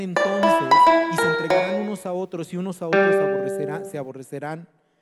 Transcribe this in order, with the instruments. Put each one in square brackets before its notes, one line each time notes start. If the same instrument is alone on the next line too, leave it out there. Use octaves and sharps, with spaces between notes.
[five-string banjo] D5
E4
B5
E4
A#4
F#3
[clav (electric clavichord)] G3